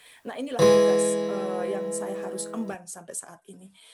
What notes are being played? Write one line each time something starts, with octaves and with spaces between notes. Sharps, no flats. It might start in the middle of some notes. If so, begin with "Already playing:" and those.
E3 G#3